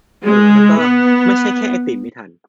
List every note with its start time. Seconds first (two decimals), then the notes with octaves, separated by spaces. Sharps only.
0.24 G#3
0.79 B3